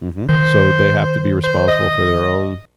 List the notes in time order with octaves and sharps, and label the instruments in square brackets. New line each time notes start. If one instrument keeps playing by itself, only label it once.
[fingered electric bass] D#3 [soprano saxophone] C5
[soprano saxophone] C5
D#5